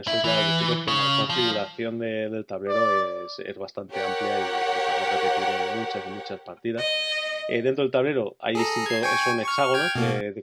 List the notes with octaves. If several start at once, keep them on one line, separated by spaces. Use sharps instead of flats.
E4
E3
C#3
F3
D5
G4 A#4 C#5 F#5
D#5
G#4 A4 A#5
G#6 C7
G5 G#5 C#6
C#6 F6
G5 F6 G#6
B2 A#3